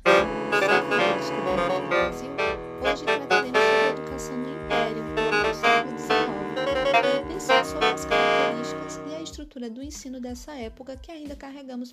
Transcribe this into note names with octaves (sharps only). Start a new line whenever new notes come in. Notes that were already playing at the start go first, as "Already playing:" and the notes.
D2 C#3 E3 F3 G3
G#3
G3
F#3 G#3
G#3
F3 G3
F#3
F3
F#3
E2 B2 F3 G3
G3 A3
G#3 A#3
G3 A3
F#3 G#3
G3 A3
D#2 D#3
G#3 A#3
A3
G#3
G3 A3
D#2 D3 G#3 A#3
A3 B3
C4
C#4
C4
C#4
A#3 C4
B3 C#4
F#2 D#3 A#3 C4
A3 B3
G#3 A#3